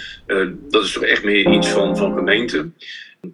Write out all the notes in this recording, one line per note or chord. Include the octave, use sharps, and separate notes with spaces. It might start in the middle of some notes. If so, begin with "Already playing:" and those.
F3 G#3 C4 D4 F4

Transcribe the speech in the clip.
uh, dat is toch echt meer iets van, van gemeenten.